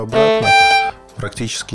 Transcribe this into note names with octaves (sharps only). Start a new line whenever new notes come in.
A3
G5